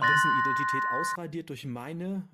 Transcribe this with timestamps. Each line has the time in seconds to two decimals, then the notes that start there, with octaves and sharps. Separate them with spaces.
0.02 C6 F#6 A6 A#6